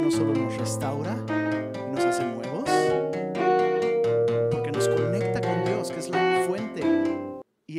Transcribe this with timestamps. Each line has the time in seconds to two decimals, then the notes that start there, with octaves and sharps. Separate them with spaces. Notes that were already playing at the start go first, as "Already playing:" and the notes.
Already playing: E4
0.13 A2
0.35 C4
0.59 A2
0.82 A3
1.04 A2
1.28 C3 D#4
1.51 C3
1.74 G3
1.96 C3 F4
2.20 C3
2.43 G3
2.66 D#3 F#4
2.90 C#4
3.13 F#3
3.35 A#3 F#4
3.59 A#3
3.82 A#3
4.04 A#2
4.28 A#2
4.51 B3
4.74 A#2 G4
4.97 A#2
5.21 F#3
5.43 F3 F#4
5.66 C3
5.90 C3
6.13 F3 F#4
6.36 C3
6.58 C3
6.81 G2 E4
7.05 C4